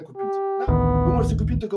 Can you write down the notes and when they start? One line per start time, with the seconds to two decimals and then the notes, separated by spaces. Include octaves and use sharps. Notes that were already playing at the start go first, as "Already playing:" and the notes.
0.17 G4
0.68 A1 D2 D#3 B3